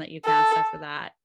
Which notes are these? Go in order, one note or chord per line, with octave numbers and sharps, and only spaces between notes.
A4